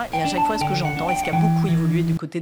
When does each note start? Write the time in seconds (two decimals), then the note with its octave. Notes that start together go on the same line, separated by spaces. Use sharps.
0.13 G5
0.25 D4
0.38 A5
0.61 D3 G5
0.85 F#5
0.97 D4
1.09 G5
1.24 F#5
1.32 E3 G5
1.69 E3